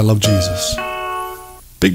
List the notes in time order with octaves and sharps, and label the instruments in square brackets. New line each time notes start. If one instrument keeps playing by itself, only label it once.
[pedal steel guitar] A#3 [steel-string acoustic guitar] D#5
[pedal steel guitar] F#4 A4